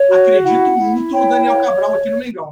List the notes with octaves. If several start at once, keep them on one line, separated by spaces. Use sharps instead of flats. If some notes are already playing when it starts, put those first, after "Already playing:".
Already playing: C#5
F#4
E4 F#5
E4
C#5 G5
C#5